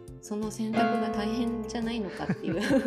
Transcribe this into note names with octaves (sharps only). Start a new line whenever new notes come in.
G#3 A3 B3 F5